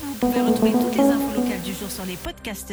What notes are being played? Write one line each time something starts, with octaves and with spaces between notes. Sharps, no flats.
B3
B3
A3
A3
B3
C#4
B3